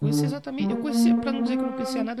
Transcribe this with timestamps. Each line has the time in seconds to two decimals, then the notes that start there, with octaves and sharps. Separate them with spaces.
0.02 D3
0.60 G3
0.70 A#3
0.88 A#3
1.17 A#3
1.38 A#3
1.46 C4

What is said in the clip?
conhecia exatamente. Eu conhecia, pra não dizer que eu não conhecia nada,